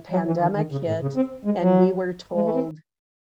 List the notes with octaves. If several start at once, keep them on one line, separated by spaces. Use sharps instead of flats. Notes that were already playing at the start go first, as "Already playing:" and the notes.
F#3
E3
D#3
D#3
C#3
A2
C#3
C4
G#3
F#3
G#3
A3
C4